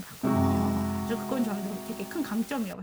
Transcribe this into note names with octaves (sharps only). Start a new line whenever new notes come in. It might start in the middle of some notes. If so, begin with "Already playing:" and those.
C3 G#3 D#4 F#4